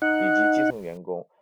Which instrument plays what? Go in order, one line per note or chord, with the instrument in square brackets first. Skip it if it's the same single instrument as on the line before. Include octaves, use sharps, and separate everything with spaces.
[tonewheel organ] D#4 F#5